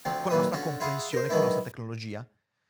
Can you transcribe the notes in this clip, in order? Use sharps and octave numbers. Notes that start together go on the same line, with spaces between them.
D2 D3 F3 C4
F#2 A#2 D#3 B4 E5 D#6
D3 C#4 F4 F#4
E4 F4 G#4 F5 F#5
A#4 C5
D#3 F#3 G#3 B3 D4 E4